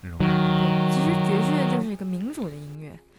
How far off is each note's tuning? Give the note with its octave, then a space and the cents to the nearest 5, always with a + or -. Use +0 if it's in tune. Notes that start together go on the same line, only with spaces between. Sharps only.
D#3 +0 F#3 +0